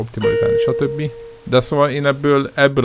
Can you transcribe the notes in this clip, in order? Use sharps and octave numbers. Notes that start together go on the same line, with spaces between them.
A#4 A#5 F#6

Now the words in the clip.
optimalizálni, stb. De szóval én ebből, ebből